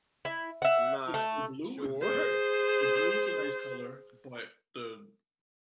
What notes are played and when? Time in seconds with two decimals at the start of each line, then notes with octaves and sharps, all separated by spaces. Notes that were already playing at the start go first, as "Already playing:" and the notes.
0.25 E4
0.62 E5 F#5
1.14 A3
2.01 G#4 C5